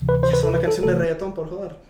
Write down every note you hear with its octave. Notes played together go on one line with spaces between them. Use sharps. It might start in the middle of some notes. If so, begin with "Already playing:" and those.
Already playing: D2 C3 E3
B4
C5
B4
A4
B4
A4
C3 E3 A3 A4